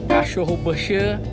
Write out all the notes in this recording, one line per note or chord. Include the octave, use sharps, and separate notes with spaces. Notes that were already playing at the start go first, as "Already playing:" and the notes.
D4 F4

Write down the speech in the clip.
Cachorro Basha